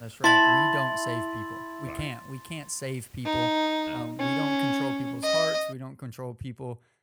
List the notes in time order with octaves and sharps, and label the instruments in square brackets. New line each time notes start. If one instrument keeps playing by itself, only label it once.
[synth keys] E4 [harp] A5 [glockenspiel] C6 A6 F#7
[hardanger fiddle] D#4
C#4
D#5